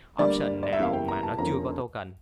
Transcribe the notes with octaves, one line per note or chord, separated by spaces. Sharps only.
D2 D3 G3 A#3 D5
D5
E5
E2 C#3 G3 A#3 E4 F5
G5
A#5
A5
F2 D3 F3 A#3 C#4 A#5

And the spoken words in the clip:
option nào mà nó chưa có token.